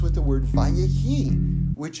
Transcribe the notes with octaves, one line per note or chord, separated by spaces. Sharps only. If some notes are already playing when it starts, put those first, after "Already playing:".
Already playing: G#1 F#2 C#3
G#1 F#2 C#3
G#1 F#2 C#3 F3